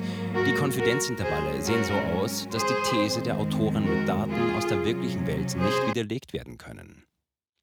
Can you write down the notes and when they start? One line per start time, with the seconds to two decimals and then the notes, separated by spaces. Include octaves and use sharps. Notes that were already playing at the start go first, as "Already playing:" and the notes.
Already playing: G#2 F#3 A#3
0.35 F#4 A#4
0.78 F#4 A#4
1.22 G#2 F#3 C#4 G#4 C5
1.66 F#4 A#4
2.54 G#4 C5
2.98 F2 D#3 G#3 C4
3.85 F#4 A#4
4.29 F4 G#4
4.72 C3 F#3 C#4
5.60 G#4 C5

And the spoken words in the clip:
Die Konfidenzintervalle sehen so aus, dass die These der Autoren mit Daten aus der wirklichen Welt nicht widerlegt werden können.